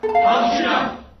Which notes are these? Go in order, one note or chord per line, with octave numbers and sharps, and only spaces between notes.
A4
A5
F5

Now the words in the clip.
老实点儿，